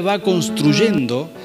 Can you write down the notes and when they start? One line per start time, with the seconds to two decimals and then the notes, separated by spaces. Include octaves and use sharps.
0.21 A3
0.64 G#3